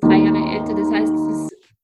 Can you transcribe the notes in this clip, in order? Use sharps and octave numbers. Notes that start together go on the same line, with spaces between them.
D#2 D#3 F#3 A3